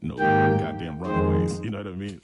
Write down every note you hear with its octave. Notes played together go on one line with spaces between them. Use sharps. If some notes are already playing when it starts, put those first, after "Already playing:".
G#2 D#3 A#3 G4 G5
F2 D#3 G#3 C4 C5